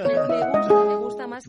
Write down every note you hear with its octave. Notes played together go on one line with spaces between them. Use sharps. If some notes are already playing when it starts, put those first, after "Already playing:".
B3 C#5
D#5
E4 E5
F#5
G#3 D#5
G#4